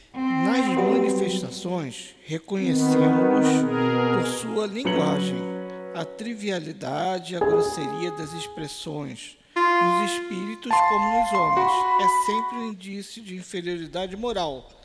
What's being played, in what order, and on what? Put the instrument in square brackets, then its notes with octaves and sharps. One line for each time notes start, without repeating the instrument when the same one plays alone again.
[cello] C4
[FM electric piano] F#3 G3 B3
[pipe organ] D#3 B3 [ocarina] C4
[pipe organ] B2 G#4 A#4
[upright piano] F#3 C#4 B4 C#5 C#7 F#7
[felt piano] G#4
[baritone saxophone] F4
[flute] F5 [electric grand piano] A5 C6
[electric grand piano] C6
[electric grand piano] F#4 [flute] B5